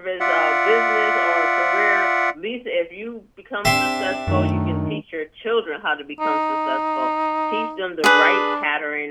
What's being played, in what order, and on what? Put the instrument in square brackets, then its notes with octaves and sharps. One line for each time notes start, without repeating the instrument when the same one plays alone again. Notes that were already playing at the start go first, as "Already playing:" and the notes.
[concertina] F4 D5 E5 F#5
[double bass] C4 D4 [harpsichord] G4 E5 C6
[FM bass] F#2 [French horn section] D#3 D4 [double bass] F#3 A3
[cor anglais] D#4
[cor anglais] D4 [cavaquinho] G#4 B4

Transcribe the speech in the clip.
if it's a business or a career, least if you become successful, you can teach your children how to become successful. Teach them the right pattern